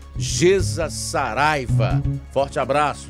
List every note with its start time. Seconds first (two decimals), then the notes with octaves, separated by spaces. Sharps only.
0.16 B2
0.29 B2
0.37 A2
0.60 G#2
0.81 A2
1.69 B2
1.90 C#3
2.04 C#3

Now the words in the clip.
Geza Saraiva, forte abraço.